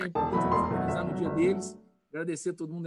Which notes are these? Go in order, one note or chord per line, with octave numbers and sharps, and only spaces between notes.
E1 A5
E2 B2 F#3 A3 B5
B5
E1 C6
E2 B2 F#3 A3
G1 E5
G2 F#3 A3
G1
G2 F#3 A3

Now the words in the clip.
é importante confraternizar no dia deles, agradecer a todo mundo